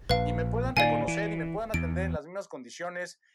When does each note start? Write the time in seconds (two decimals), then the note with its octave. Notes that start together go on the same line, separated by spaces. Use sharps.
0.09 A#1 B4 F5
0.77 A#2 D#3 D5 F5 G#5
1.08 E3
1.74 E2 D7